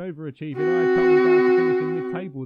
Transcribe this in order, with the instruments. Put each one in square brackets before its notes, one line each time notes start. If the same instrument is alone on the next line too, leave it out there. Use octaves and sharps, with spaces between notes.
[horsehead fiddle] C4 F#4